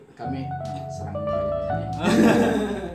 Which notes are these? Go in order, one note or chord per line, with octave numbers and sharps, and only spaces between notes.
F#2 C#3 E3 F#5
F#5
E5
F#2 D3
D5
D5
E5
E5
A2 E3 F#5
D5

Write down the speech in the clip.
kami uh, serang banyak-banyak nih.